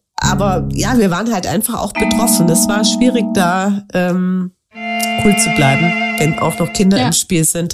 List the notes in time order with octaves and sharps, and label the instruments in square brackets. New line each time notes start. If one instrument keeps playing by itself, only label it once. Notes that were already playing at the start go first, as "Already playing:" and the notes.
[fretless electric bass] D1 C#3 G#3
[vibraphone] G3 A3 A#3 D#4 E5
[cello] A3 F5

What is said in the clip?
aber ja, wir waren halt einfach auch betroffen. Das war schwierig, da ähm, cool zu bleiben, wenn auch noch Kinder ja. im Spiel sind.